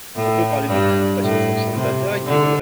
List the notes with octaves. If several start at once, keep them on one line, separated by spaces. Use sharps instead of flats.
A2
G2
A2
C3
D3